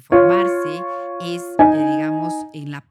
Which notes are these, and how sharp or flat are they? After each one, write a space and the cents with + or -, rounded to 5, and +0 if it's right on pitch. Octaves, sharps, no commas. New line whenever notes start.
F4 +0 C#5 +0
D#4 +0 G#5 +0